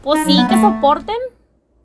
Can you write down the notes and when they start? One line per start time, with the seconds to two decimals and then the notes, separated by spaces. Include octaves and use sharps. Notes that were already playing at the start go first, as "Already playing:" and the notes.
0.14 D#4
0.25 F#3
0.37 B3
0.49 A3